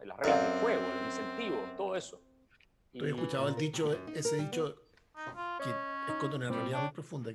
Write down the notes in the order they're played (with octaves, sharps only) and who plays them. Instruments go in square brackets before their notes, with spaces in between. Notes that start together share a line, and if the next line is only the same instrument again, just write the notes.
[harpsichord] F#2 [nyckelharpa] C4 [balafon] A4 D5 F5
[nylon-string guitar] E3
A#2
A#4
C3
F#2
D#4
A#4
G3
B3
[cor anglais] D#4
F4
[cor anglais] C#4 [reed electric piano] C#5 D#5
[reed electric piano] D#4
[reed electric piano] A#2 C4 [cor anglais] G3
[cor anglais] D4 [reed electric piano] C#5 G5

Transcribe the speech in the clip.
las reglas del juego, los incentivos, todo eso. Tú has escuchado el dicho, ese dicho que esconde una realidad muy profunda